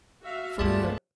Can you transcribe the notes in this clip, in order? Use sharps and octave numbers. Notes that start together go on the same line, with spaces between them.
F#4 E5 F5
D2 G2 G#3 A3 B3 F4 D5 A5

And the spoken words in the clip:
For du